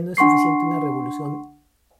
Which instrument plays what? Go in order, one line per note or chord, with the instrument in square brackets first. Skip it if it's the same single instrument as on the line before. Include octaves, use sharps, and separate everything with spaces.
[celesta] D4 F#5 C6 C#6 C7